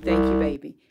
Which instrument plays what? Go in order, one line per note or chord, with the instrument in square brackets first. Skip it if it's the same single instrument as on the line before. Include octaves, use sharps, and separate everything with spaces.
[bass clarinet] C2